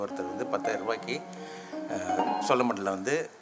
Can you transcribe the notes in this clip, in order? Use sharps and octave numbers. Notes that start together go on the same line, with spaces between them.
C#4
D#3
C#4
D#3 F5
D#3
F#3
F#3
D#3
F#3
D#4
D#4
D#4 F#5
A#5
G#3 G#5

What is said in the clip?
ஒருத்தர் வந்து பத்தாயிரம் ரூபாய்க்கு சோழமண்டலில் வந்து